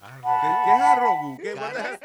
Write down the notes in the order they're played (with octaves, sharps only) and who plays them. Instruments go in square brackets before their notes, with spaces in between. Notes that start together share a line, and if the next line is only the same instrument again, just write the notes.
[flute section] F#5 A5 B5